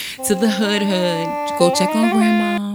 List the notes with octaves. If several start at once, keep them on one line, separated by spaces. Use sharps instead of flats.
C4
D#4
D4
D#4
D4
C4
D4
D#4
F4
G4
F4